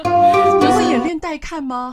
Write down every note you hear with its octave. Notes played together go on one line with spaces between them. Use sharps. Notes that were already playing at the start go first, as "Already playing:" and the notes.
F4
G4
B3 F#4